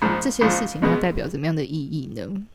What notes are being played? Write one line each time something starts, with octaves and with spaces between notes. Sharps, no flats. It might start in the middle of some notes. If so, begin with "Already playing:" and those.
A#1 G#2 F3
A#1 G#2 F3
B2 G#3 B3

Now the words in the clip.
这些事情，它代表怎么样的意义呢？